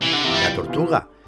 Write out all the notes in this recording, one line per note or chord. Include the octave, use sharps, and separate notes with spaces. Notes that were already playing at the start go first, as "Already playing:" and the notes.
C3 E3
D3
C3 E3 B3 F4
G3
C3
E3 B3 F4